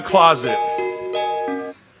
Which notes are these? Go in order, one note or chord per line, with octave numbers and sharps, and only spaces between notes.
F#4
A#4 D#5 G#5
F#4
A#4 D#5 G#5
C#4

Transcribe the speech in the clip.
closet.